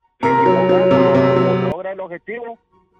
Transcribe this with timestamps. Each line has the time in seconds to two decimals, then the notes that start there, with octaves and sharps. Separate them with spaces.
0.23 C3 A#4 A#5
0.46 F#3
0.69 F#3
0.91 C3
1.14 C3
1.36 F#3